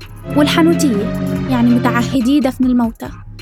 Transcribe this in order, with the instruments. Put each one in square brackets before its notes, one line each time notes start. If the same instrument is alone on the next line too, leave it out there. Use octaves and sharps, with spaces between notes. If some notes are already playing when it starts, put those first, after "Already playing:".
[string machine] F2 C#3 F3 E5
F2 C#3 F#3 D#5
F2 C3 F3 D5